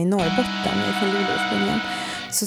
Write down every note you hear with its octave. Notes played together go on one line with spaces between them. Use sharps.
B2 G3 C#4 D#4 E4 F#5